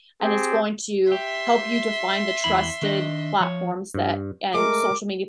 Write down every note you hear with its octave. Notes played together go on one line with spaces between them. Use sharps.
C4 G4 G#4
G4 E5 C6
E2 E4 B5
D#3 D4 D#5
F3 C#5
G2
G#3 A3 A#4 D6